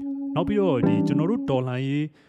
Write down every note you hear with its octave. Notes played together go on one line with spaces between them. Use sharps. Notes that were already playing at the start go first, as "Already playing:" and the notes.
Already playing: C#4
E3 G3 B3 D4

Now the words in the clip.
နောက်ပြီးတော့ဒီကျွန်တော်တို့ဒေါ်လာရေး